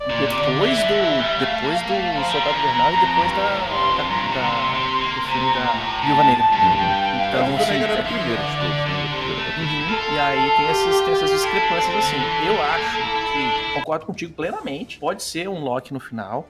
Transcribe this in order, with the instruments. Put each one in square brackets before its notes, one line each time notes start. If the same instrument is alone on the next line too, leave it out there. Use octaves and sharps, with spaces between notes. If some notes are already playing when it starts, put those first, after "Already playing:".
Already playing: [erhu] D5
[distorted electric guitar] A#2
C3
D3
[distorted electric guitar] E3 [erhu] E5
[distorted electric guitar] D3
E3
G3
[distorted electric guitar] A3 [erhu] F5
[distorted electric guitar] A#3
A3
[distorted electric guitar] F3 [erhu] A#5
[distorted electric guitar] G3
F3
E3
F2
G2
A2
[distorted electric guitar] G2 [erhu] C6
[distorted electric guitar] F2
[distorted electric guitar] G2 [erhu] A#5
[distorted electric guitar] A2
D3
[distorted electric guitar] C3 [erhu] C6
[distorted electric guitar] C3
A#3
[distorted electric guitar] C3 [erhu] A#5
[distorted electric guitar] A#2
A2
[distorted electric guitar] A2 [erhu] A5
[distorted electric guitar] G2
[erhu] G5
F5
[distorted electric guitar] D3 [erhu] E5
[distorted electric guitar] F3
E3
[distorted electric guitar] D3 [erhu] D5
[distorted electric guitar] D3
D3
C3
A3
E4
E4
[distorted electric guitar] F4 [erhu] A4
[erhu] G4
[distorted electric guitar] E4 [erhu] A4
[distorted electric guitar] D4
C4
D3
[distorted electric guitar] E3 [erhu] A4
[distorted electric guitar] G3
C4
A#3
[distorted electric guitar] E4 [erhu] A4
[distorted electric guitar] E4
D4
E4